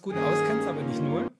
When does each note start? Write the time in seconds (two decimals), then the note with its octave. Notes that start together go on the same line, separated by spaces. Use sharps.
0.13 G2 D#3 A#3 C#4 G#4
0.79 F4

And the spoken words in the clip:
gut auskennst, aber nicht nur,